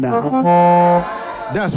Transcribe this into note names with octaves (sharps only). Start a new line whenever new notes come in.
A#3
D3
C4
F3